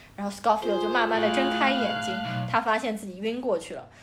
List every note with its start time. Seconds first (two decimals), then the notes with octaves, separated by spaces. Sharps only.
0.63 F4 G#4 C5
1.15 A2 F5 F#6
1.59 A3
2.25 B1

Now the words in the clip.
然后 Scofield 就慢慢的睁开眼睛，他发现自己晕过去了。